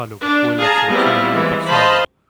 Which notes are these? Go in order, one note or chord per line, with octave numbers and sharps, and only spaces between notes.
D4
G#4 F5 A5 A#5
G3 B3 C4 E4 F4
E3 G#3
C5 D#5 F5 A5 B5 C6